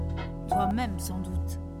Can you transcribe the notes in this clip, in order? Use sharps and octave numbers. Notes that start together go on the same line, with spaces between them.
F#5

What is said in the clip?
Toi-même, sans doute.